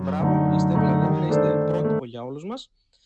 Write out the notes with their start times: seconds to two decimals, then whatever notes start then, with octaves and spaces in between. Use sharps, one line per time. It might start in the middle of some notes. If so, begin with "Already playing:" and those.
Already playing: F#2
0.20 D3 A3 D#4
0.48 F#2
0.75 D3 A3 D#4
1.02 D#3
1.29 A3 D4 A4 C5
1.57 D#3
1.84 A3